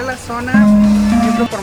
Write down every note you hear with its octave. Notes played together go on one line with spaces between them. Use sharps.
G#3
A#3